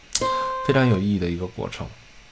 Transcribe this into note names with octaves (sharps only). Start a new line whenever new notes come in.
C5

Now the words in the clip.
非常有意义的一个过程，